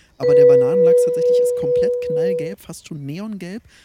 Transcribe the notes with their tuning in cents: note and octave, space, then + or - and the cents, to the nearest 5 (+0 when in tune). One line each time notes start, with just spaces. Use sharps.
B4 -10